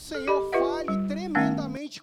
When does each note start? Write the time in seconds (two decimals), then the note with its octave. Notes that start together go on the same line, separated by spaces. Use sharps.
0.15 A4
0.28 G4 D#5 B5
0.52 F4 G4 B4 D#5 E5 F#5
0.88 G3
1.35 D#3 A3 B3 C#4 F5 F#5